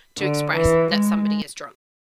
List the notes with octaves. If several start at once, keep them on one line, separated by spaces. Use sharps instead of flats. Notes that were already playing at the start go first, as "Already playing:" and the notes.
D3
E3
G#3